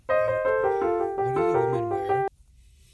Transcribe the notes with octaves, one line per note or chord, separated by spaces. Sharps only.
C5 D#5
C5 D#5
A4 C5
G4 A#4
F4 A4
G4
G4
F4 A4
G4 A#4
F4
G4
G4